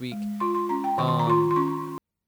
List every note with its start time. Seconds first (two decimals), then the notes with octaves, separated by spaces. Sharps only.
0.12 G#3
0.40 F4 C6
0.55 C6
0.69 C#4 A#5
0.84 G5
0.98 D#3 C#6
1.08 C6
1.19 A#5
1.27 F4 C6
1.51 C6
1.56 C#4 C#6